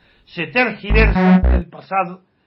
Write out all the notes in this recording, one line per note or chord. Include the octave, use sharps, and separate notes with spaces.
G#1
F#3
B1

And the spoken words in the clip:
se tergiversa el pasado